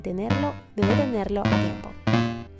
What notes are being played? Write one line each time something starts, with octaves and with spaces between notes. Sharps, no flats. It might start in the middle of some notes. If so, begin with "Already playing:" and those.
G2
G2
G#2
A2
G#2
A2
A#2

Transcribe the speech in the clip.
de detenerlo a tiempo.